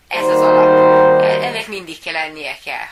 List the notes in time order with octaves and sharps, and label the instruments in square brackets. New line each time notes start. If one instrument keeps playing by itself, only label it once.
[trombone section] D#3 G3 A#3 D#4 F#4 C5